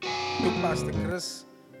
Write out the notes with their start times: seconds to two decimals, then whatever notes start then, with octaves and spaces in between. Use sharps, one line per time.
0.03 F#4 B4 G#5
0.39 A3 C4
0.56 F3
0.71 D2
0.93 F1 G#2 D#3